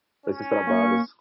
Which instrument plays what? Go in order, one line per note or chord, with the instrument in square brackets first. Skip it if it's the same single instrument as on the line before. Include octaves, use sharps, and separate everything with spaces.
[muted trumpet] C#4
[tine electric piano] A#3 [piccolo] C#6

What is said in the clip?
esses trabalhos